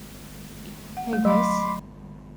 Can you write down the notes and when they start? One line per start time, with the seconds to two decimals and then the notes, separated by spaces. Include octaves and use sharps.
0.97 F#5
1.13 A3
1.25 F#3 F5 B5 C6 D6